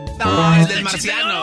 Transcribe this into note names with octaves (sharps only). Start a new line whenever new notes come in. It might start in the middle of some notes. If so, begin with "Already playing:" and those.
F#2
G2
E3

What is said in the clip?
No, ¿Ese el es del de marciano, oro?